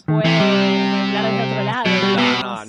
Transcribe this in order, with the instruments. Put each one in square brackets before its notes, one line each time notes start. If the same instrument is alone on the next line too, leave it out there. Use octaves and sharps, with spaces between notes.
[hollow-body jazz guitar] D#3
[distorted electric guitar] C3 [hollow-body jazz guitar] E3
[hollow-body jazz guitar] G3
[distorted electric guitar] B2 [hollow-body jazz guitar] F#3
[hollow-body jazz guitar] G3
[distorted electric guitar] B2 [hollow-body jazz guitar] B3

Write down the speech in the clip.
se puede regular desde otro lado, No, digamos.